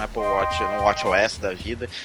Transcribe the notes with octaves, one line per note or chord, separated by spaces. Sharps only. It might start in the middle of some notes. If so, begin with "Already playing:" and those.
D#5 G5 C6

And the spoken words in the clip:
Apple Watch, num Watch OS da vida,